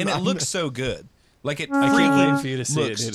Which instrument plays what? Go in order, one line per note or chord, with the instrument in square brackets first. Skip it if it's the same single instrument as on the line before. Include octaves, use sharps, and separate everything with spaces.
[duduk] C#4